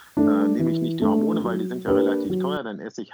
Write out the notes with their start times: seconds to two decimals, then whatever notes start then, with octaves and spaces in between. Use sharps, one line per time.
0.17 A3 D4
0.59 E3
1.02 A3 D4
1.44 F#3
1.86 A#3 D4 G4 B4
2.30 F#3